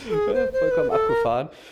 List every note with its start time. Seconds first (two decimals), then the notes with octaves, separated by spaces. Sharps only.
0.10 A4
0.14 G#4
0.34 C5
0.53 C5
0.71 B4
0.91 A4
1.09 A#4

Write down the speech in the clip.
äh, vollkommen abgefahren.